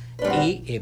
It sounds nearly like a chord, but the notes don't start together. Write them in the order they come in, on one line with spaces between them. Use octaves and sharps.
B4 D4 G3 C4 F#4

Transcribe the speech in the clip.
y, eh,